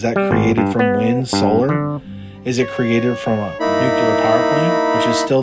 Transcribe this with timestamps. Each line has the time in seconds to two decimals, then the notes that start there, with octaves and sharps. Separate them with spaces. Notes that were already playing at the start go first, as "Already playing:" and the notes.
0.16 G3
0.31 G#1
0.58 G2
0.79 B3
1.33 G2
1.69 D3
2.61 C#5
3.60 A#3 D#4 E4 B5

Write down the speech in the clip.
that created from wind, solar? Is it created from a nuclear power plant, which is still